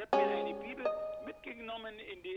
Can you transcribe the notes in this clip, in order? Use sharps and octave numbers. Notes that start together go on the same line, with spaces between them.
G3 G#3 C#4
D#5